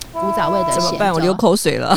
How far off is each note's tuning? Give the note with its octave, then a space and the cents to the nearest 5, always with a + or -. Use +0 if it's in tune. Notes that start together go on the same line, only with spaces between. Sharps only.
E4 +15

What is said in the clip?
古早味的。怎么办？我流口水了。